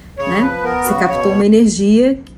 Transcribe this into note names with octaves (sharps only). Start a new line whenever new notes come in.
C#3 C#5
F3 B4
B3 A#4
C#3 F#4
B2 C#5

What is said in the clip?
né? Você captou uma energia